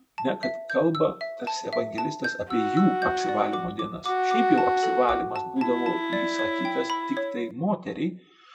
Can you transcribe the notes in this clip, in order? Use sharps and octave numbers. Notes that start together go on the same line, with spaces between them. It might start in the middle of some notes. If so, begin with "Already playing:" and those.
A5
E5
G6
E6
E5
A5
E5
A5
G6
F#4 E6
E6
G6
D5
D6
D6
F#4 D6
D6
A5
A4
D6
A5
E4 A5
A5
D5
C#5
G5
B5
C#5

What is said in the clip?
ne, kad kalba tarsi evangelistas apie jų apsivalymo dienas. Šiaip jau apsivalymas būdavo įsakytas tik tai moteriai,